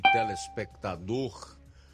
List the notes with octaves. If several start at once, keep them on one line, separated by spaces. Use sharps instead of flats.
G5